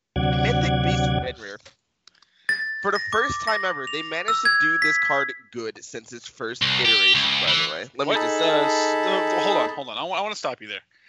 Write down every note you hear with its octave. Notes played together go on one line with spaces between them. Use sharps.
D2 C3 F#3 D5 F#5 G#6
A6
A#6
D6
A#6
F7
E6
G#6
B6
C2
G4
C#2
E3
D#4 G#4 A4 A5 B5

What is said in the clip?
Mythic Beast Fenrir. For the first time ever, they managed to do this card good since its first iteration. By the way, let What- me just. uh, s- the- the- hold on, hold on. I want to stop you there.